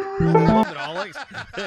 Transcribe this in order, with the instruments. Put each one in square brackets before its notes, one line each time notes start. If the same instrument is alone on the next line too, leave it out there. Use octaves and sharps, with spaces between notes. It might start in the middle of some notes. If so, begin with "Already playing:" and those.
Already playing: [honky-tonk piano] G4
[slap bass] E3
[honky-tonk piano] A4
[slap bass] A3